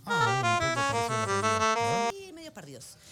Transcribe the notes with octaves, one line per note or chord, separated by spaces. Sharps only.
A#4
A4
G4
F4
E4
C#4
A#3
A3
G3
A3
A3
A#3